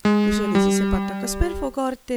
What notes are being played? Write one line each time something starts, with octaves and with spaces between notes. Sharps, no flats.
G#3
G3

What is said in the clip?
kus oli siis see patakas perfokaart